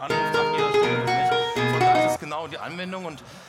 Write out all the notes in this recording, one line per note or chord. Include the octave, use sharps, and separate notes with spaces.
D#3 G#3 A#4
A#4
G#4
G#4
B2 F#3 A#3 A#4
F#4
A#4
B2 A#3 G#4
G#4
F#4
D#4